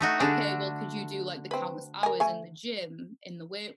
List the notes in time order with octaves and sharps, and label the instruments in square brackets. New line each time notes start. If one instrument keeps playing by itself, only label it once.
[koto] A3 D#4 F#4
[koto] D3 D4 [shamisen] G3 G#4
[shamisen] C4 B4
A#4 G#5
A3 G#5